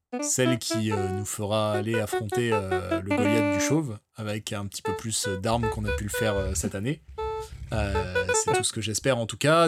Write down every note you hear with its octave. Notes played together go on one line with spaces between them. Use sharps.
B3
D4
E4
E4
A4
F#4
F#4
B4
F#4
F#4
A4
F#4
E4
D4
B3
D4
A4
B4
A4
B4
B4
A4
A4
B4
B4
A4
A4
F#4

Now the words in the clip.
celle qui euh, nous fera aller affronter euh, le Goliath du Chauve avec un petit peu plus d'armes qu'on a pu le faire cette année. c'est tout ce que j'espère en tout cas.